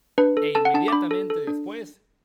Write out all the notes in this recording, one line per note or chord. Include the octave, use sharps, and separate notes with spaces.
D4 B4
A4
A4 A5
F#5
D4 A5
D6
D4 B5
A4
A4
D4